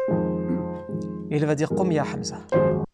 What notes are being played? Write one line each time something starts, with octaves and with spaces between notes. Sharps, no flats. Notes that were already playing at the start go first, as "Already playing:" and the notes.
Already playing: C5
F2 D#3 G#3
F2 D#3 G#3
F2 D#3 G#3 A#4
G#1 F#2 F3 G#3 C5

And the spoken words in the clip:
Et il va dire Qum ya Hamza.